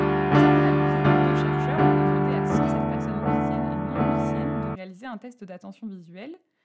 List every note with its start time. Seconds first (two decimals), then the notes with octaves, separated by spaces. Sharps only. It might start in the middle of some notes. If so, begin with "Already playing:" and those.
Already playing: D2 D3 G3 D4 F4
0.32 D2 D3 G3 D4 F4
1.05 D2 D3 G3 D4 F4
1.77 D2 D3 G3 D4 F4
2.50 E2 D3 A3
3.23 E2 D3 A3
3.95 E2 D3 A3